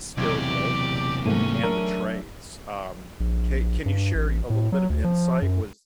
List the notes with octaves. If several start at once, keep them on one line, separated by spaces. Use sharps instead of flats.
E1 E2 C3 F#3 G4 D5 G#6
G#2 F#3 A3 A#3 C#4 G#4 D#7
A3 D4 A#4
A#1
G2
A1
A2
F#3
D2
F3
F#2